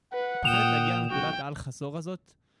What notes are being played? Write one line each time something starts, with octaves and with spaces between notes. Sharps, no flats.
B4 F#5
A#2 G5 D#6 E7 F7
B1 F#4 G5